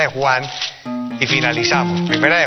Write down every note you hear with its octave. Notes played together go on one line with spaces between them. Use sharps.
F#5
B2
A#2
D#3
F4
F3
D#4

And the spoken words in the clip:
de Juan y finalizamos. Primera de